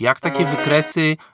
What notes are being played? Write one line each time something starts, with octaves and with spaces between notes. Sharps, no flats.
C#3
C#3
B3
D#4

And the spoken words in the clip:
Jak takie wykresy